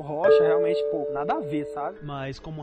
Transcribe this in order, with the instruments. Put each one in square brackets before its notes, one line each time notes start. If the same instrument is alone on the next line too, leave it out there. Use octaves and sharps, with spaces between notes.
[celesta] A4 D5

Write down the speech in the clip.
rocha, realmente, pô, nada a ver, sabe? Mas como